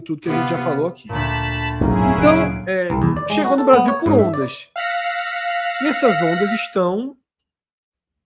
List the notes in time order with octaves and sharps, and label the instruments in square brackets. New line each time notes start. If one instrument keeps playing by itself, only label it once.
[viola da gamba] C3 B3 F4
[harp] D2 A#2 [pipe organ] A5 B5
[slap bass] B1 G#2 [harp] F#3 A#3 [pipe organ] C#4 E4 G#4
[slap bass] C#3 F#3 [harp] F#6 C7 D7
[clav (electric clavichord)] C2
E2
D5
G#3
F#4
A4
B3
C#5
G#2
E5
D5
[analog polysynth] F5 E6 F#6 A#6 B6 C#7